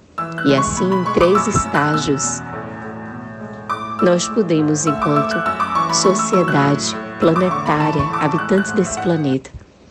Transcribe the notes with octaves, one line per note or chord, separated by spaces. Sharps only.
E3 E6
F#6
G#3
C#6
B2 B5
B5
G#3 C#6
D6
F#2 E6
E6
F#2
F#6
B2 E6
E2
A2
A2
B2
G#3
A2 D6
A2 E6
G#3
G#2
A3 E6
D6
A3 E6
F#6
F#2 E6
D6
E3 C#6
B5
A3 C#6
E6
F#3 E6
F#6
A2
A2
E2 E6
D6
D3 C#6
B5
E3 A5
B5
C#6
A2 D6
E6
G#3 F#6
F#6
G#2
E5
G#2 F#5